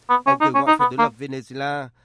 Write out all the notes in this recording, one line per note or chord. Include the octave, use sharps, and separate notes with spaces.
B3
C#4
D#4
C#4
D#4
B3
A#3